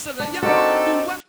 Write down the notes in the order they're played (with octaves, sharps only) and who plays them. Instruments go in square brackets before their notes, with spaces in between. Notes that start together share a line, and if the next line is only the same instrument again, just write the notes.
[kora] D4
[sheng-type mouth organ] C4 D#4 [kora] F#4 [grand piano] G4 A#4 D5 [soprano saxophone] A4